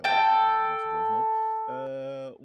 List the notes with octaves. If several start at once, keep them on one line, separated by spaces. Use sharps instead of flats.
A4 G5